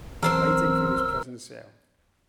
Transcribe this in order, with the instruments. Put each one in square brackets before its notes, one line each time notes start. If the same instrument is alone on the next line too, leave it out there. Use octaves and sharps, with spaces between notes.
[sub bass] E3 [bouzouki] F#3 C4 C5 [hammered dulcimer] A#4 [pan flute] E6